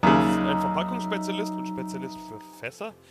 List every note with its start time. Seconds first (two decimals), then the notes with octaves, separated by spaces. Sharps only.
0.03 D#2 C#3 F#3 D#4 E5